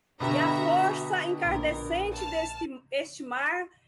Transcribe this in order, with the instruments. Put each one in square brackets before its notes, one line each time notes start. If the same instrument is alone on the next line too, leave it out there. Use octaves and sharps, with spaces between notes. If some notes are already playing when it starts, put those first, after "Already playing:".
[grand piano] B2 D3 G4 [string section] F#4 E5 A#5
[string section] A#1 A#4
A5 F6